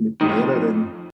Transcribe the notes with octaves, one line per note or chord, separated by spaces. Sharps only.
D#3
A2
F2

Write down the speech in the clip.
mit mehreren